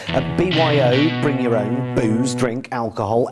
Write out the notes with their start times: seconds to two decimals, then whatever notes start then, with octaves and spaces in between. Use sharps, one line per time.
0.09 E2
0.53 C3 D#3
0.93 B2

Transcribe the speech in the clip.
Uh, BYO, bring your own, booze, drink, alcohol.